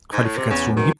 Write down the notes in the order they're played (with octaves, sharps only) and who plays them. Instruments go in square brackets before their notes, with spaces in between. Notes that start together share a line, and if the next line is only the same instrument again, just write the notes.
[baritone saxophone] G#2
A2
C3
[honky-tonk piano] E2 [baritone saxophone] C#3
[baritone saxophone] D#3 [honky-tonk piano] F#3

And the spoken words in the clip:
Qualifikationen gibt,